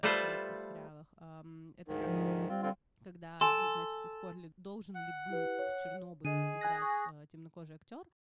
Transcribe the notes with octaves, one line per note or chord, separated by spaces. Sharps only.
G3 A3 F4 A4 B4 C5
D2 G#2 D#3
F3
G3 C4 F4
D3 C4 F4
A4 G#5 C6
F#5
E4 G4 B4
C#5
D3 G#4 D#5 D#7
G#5 F#6 A#6
C#6 D#6